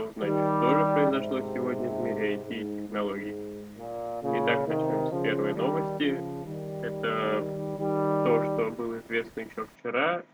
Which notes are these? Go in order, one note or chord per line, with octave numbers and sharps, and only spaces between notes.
D#3 G3
G#2 C3
G#2
G#2
A#2
A#2 C#3
C3 D#3
C#3 F3
D#3 G3
C#3 F3
D#3 G3
D#3 G3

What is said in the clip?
узнать, что же произошло сегодня в мире IT и технологий. Итак, начнем с первой новости. Это то, что было известно еще вчера,